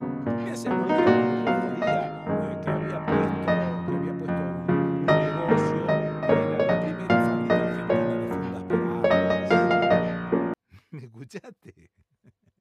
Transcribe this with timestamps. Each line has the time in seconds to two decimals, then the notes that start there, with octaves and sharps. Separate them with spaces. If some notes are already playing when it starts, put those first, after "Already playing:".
Already playing: D#2 C#3 F#3 B3
0.26 A#2
0.66 F#3 B3
0.89 D#4
0.98 F4
1.06 A#2 F#4
1.47 F#3 B3 F5
1.82 D#5
1.87 G#1 F5
2.26 F#2 D#3 G#3
2.67 G#1
3.08 F#2 D#3 G#3
3.48 F2 D#5
3.88 C#3 F3
4.28 F2
4.68 C#3 F3
5.08 G#1 D#5
5.48 G#2 D#3 A#3
5.88 G#1 D#5
6.23 D#5
6.29 G#2 D#3 A#3 C#5
6.60 C#5
6.69 A#1 D#5
7.10 A#2 F3 F5
7.50 A#1 D#5
7.89 A#2 F3 C#5
8.31 F#2
8.70 F3 A#3
9.04 C#5
9.10 F#2 D#5
9.30 D#5
9.51 F3 A#3 F5
9.71 F5
9.82 F5
9.90 A#1 D#5
10.32 F3 A#3 C#4